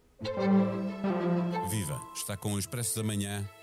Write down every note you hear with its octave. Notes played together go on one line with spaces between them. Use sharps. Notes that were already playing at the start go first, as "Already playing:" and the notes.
G3
G3
F3